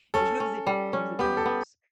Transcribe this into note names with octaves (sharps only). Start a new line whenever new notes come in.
C#4 A4
C#4
G3
C#4
B3 G4
A4
B3